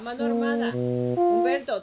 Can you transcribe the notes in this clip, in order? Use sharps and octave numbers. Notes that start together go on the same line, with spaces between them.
A#3
B2
F4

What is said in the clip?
mano armada. Humberto,